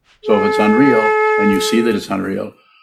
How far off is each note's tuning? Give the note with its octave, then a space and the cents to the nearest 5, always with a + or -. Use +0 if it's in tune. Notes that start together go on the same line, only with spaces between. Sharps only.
A4 -40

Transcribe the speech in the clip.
So if it's unreal and you see that it's unreal,